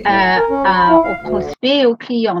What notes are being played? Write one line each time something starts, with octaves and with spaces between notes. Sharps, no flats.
A2
G#5
A#4
C#4
F#3
B5
E4
F5
D2
D3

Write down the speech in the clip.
euh, à, aux prospects aux clients.